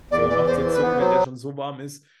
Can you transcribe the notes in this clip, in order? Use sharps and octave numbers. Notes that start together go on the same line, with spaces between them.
E2 D5
E3 D5
E2 C5
E3
B4
B3
F#3 C5